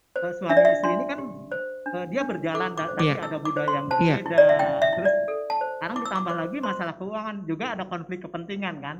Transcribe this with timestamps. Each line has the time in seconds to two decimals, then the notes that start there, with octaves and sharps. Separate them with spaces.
0.16 C5
0.49 D4 E5
0.57 D5
0.65 E5
0.84 D4 C6
1.18 G4
1.52 C5
1.86 D4
2.20 D4
2.54 A4 D6
2.78 D6
2.88 C5
2.99 D6
3.23 E4 E6
3.45 D6
3.57 C5
3.68 C6
3.91 C5 A5
4.26 E4
4.38 D5
4.49 E5
4.59 E4 G5
4.82 E5
4.93 E4
5.05 D5
5.28 A4
5.50 A5
5.61 C5
5.96 E4 D6
6.05 E6
6.16 D6
6.29 C5 D6
6.63 C5 C6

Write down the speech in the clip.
uh, suami istri ini kan uh, dia berjalan tapi yeah. ada budaya yang iya. berbeda yeah. terus sekarang ditambah lagi masalah keuangan juga ada konflik kepentingan kan.